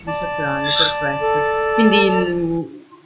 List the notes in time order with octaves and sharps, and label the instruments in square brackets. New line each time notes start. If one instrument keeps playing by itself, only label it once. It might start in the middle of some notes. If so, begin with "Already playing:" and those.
[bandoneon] D5 A5
[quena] A4